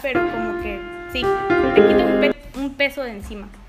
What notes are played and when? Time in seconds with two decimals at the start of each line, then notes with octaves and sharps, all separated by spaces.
0.15 F4
1.22 G4
1.50 F4
1.63 C4
1.77 G#3